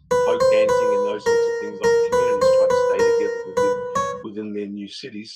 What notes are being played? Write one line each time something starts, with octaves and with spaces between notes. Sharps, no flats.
B4
C5
B4
A#4
A#4
B4
C5
B4
A#4
B4
C#5